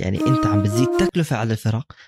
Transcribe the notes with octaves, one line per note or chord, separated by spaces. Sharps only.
D#4
F4
F4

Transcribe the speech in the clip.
يعني أنت عم بتزيد تكلفة على الفرق